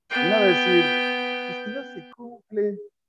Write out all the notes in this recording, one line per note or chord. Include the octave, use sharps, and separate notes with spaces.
B3 G5